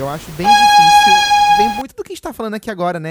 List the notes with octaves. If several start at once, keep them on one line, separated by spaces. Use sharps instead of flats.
G#5